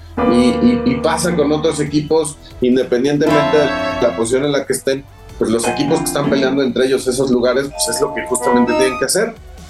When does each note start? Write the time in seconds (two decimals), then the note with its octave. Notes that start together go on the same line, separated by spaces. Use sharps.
0.17 D#2 A#3 B4 F5 D6
3.27 F2 D4 E4 A4 C5 C#5 E5 A5
5.63 F4 B4 C5 D#5 F#5 G#5
5.88 D3 E3 G#3 C4 F4
6.23 F#3 A3 A#3 C#4 E4
7.71 D#5 F5 A5
8.40 B3
8.67 D#4 E6
8.86 D#6